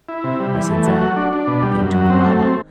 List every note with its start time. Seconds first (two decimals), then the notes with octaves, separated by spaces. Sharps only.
0.09 E4
0.24 C3
0.40 G3
0.55 E3
0.71 A3
0.86 F#3
1.01 F#4
1.16 D4
1.33 D4
1.47 B2
1.63 G3
1.79 F#2
1.94 F#3
2.10 C4
2.25 A3
2.40 C4